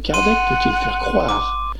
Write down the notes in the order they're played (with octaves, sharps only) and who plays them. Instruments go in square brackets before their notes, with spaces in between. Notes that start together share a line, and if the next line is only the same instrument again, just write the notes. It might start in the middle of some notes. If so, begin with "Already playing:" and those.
[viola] F#5 [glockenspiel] C6 D#7
[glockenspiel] D6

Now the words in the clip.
Kardec peut-il faire croire